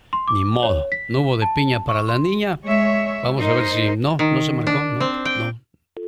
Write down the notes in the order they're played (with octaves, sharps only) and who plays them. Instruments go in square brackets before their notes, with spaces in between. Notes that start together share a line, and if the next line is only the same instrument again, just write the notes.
[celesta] C6
D6
C#5
B6
A5
C#6
C6
[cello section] G#3 C#5 E5
D#4 A#4 C5
[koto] D#3
D4
C4
G5